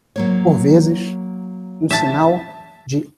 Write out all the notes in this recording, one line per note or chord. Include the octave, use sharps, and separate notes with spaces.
F#3 A#3 C#5
E5 A5